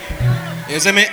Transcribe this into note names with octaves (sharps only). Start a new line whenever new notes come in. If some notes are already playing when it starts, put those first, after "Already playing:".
D#3
B2
E3